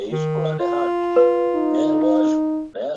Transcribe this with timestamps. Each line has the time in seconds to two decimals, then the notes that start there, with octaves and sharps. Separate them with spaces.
0.12 D#3
0.60 F4
1.16 B4
1.56 D#4